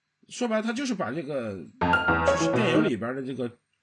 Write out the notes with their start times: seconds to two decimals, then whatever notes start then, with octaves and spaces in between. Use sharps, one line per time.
1.81 F2
1.93 F6
2.08 E2
2.28 C#5
2.40 E3
2.53 B2
2.75 D#3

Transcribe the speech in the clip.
说白了，他就是把这个就是电影里边的这个